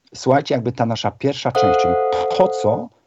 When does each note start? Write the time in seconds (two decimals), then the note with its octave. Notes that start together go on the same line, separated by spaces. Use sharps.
1.55 A4 C5 F5 F#5 D#6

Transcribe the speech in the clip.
słuchajcie, jakby ta nasza pierwsza część, czyli po co